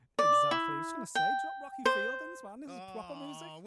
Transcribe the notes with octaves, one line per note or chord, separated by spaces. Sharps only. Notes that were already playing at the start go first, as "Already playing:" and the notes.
D5
E4
G5
C5